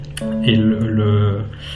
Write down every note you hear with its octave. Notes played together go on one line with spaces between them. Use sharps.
A3 C#5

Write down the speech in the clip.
Et le